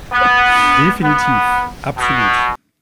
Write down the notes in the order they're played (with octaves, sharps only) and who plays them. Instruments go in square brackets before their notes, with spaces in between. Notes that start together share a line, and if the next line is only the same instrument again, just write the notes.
[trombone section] B3
B3
B2